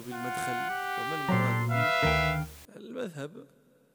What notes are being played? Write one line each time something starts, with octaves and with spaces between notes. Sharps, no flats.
F4 F#5
G4
A#2 F#3 D4 A4 C5 A#5 C6
B4 E5 F5
D2 D3 D#3 A#4 G5